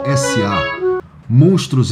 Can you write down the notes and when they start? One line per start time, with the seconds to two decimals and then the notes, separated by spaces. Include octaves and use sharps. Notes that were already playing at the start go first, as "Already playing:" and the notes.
Already playing: C#4
0.23 B4
0.36 E4 G#4
0.51 C#5
0.79 F#4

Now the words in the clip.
S.A. Monstros